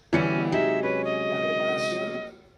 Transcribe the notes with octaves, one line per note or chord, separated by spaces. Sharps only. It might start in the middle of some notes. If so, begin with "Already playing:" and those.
D3 E3 G3 B3 C#4 E4 C#7
C3 F#3 G#3 D#4 E5
C#4 B4
D#5